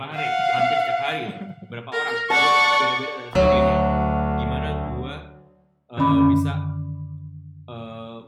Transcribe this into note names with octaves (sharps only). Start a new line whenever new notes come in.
F5 F#5
A#4
D5 F#5 A5 C#6
D2 F#3
F#2 D3 D#3 C#4 B5 D6